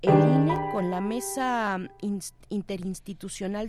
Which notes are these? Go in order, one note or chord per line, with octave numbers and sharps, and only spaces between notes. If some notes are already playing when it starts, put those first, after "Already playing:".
D#3 D4 G4 G#4 B4
B5